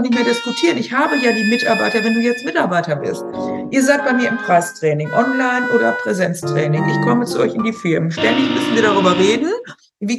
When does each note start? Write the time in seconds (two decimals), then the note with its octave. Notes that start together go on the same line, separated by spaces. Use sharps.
0.13 A#4
1.05 A6 D#7
2.92 A#2 C#3 F3 F#3
3.32 G1 D#2 G#2 C#3 F#3
3.82 G6
3.98 G#3 C4 G#4
5.05 B4
6.42 D3 F4 D#5
6.76 G3 C#4 E4 A#5
7.27 F3 C4
7.59 D6
8.18 D4 D#4 F4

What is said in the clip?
nicht mehr diskutieren. Ich habe ja die Mitarbeiter, wenn du jetzt Mitarbeiter bist. Ihr seid bei mir im Preistraining, online oder Präsenztraining. Ich komme zu euch in die Firmen. Ständig müssen wir darüber reden, wie